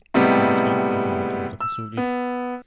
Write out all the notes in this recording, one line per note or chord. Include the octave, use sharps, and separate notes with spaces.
A2 C3 G3 G#3 B3
E6
B3